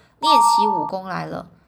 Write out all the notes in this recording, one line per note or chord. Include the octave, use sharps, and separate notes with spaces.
A5 A#5 D6